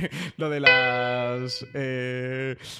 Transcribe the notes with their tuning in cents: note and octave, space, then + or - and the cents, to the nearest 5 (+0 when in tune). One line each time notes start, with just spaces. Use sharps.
B4 +25